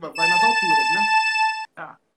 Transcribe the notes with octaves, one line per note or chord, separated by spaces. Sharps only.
A5 E7